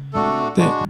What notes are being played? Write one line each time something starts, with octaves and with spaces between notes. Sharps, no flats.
A3 D4 F#4 A4
G#3 D4 F#4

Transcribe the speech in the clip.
で、